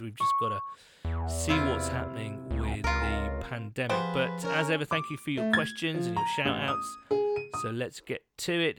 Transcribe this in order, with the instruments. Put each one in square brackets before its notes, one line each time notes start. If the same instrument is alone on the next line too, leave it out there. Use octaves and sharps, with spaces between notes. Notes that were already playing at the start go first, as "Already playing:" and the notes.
[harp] C#6
[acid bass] E2
[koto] C3 E4 F4
[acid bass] C#2
[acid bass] C#2 [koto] F4 A#4
[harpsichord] F3 F4 G#4 [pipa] B3 G4 C5 [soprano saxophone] B4
[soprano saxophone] C#4 [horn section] A#4
[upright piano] D6
A3
G#6
F3
A#5
A1
D#6
G#4
D#7
D#6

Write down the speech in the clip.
We've just got to see what's happening with the pandemic. But as ever, thank you for your questions and your shout outs. So let's get to it.